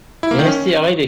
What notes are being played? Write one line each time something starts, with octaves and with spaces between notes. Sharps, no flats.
E4
A#3
D#3
C#4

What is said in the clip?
مرسی آقای